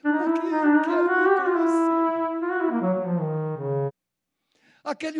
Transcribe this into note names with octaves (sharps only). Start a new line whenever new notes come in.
D4
D#4
E4
D#4
D4
D#4
F4
F#4
G4
F#4
F4
E4
F4
F#4
E4
A#3
F#3
F#3
F3
D#3
C#3